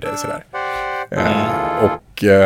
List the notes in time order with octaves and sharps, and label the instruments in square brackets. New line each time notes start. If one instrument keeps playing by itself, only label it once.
[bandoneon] D4 E6
G4 C5 D5 F#5
D#2 E3 F4 G#4 A4